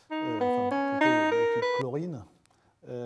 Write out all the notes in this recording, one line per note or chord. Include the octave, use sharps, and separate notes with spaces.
D#4
B3
C#4
D#4
A#4
B4